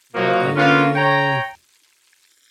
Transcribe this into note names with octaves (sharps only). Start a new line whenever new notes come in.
A#2 F3 F#3 A#3 D#4 F#4
A#3 B3 C#4 F4
C#5 G5 A#5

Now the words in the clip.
No eh,